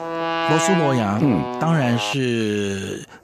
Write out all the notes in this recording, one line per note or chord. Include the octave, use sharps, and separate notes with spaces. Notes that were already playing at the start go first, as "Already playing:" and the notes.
Already playing: E3
B2
G#2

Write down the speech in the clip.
摩苏伯牙，嗯，当然是